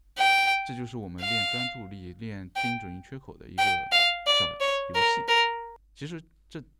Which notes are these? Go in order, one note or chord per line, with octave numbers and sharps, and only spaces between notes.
G5
F5
G5
G5
F5
D5
C#5
A#4
A#4